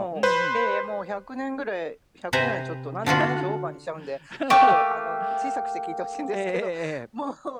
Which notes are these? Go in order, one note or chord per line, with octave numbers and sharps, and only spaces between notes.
B4 C5
C3 B4 C5 G#5 A#5
D3 D4 F4 F#4
A3 A#3 G4 C#6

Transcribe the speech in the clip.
もう、うんうん、えー、もう100年ぐらい、100年はちょっと、何でも話オーバーにしちゃうんで、ちょっと、 あの、小さくして聞いてほしいんですけど、えー、もう、